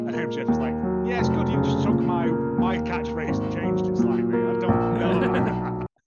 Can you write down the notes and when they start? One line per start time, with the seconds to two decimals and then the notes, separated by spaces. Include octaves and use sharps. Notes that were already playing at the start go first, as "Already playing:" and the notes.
Already playing: A#2 G#3
0.13 A#3
0.48 D#2
0.83 F#3
1.18 F1
1.53 C#3
1.88 A#2
2.24 A#3
2.58 D#2
2.93 A#3
3.28 G#1
3.63 F#3
3.98 A#2
4.33 A#3
4.68 A#1
5.04 F#3
5.38 B1